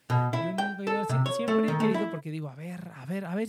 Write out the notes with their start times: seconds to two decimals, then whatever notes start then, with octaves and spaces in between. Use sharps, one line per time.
0.10 B2
0.33 E4
0.58 G5
0.87 A4
1.09 C3
1.26 C#5
1.48 A3
1.68 D#3
1.80 A3
1.94 E4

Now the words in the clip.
Yo nunca he ido, siempre he querido porque digo, a ver, a ver, a ver